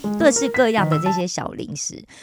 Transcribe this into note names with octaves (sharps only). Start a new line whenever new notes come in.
G#3
A#3
A#4
B6
D#3
E6
A5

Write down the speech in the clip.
各式各样的这些小零食。